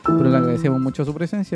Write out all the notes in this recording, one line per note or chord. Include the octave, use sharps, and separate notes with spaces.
E3 E6